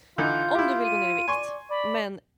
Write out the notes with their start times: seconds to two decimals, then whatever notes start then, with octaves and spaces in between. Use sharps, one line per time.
0.18 D3 E3 D#4 F4 G6
0.55 E4 G4
0.84 D#7
1.28 D5 G#5 C6 C#6
1.70 D5 B5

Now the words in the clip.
Om du vill gå ner i vikt, men